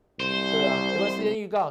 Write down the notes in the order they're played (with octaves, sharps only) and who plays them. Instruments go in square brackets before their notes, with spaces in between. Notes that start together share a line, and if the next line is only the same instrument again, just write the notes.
[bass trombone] C2 [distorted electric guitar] C5